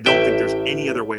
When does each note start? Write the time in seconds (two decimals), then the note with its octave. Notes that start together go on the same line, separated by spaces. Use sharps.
0.06 A1 E5 G5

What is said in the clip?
don't think there's any other way